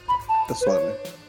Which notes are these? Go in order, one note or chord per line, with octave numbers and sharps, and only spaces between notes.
B5
A5
B4
C#5